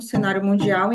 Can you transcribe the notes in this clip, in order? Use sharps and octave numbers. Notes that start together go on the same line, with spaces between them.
C3 D#3 G3 C4
C3 D#3 G3 C4 D#4